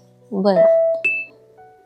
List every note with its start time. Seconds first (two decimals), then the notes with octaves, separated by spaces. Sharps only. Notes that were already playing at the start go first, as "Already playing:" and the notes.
0.56 E5
1.05 E7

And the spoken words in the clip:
问。